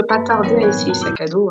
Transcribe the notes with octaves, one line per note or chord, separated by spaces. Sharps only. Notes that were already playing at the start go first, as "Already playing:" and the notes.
G2 A#3 B4 A#5 C6
E3 F#3 B3
G3 C4 D#4 A#4 B4 C#5
A2 B3 G#5 F#6 G#6
F2 F#4
B2 E4 D6 G6